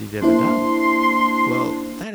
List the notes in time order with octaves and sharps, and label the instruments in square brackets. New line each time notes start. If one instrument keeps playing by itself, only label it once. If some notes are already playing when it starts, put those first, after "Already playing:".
[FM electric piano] A#3 E4 C5 [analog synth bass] D4 [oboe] C6